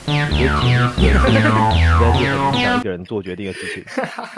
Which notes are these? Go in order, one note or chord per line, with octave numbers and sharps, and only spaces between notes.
D3
D2
B2
C2
A2
E2
C#3
B3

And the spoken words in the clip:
有些潜意识的刺激 实在是很影响一个人做决定的事情。